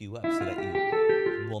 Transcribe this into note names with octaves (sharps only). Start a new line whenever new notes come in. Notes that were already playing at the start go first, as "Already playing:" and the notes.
E4
F4
G4
G4
A4
G4
F4